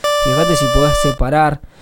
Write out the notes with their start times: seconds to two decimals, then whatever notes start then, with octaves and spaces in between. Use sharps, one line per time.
0.04 D5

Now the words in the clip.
Fíjate si podés separar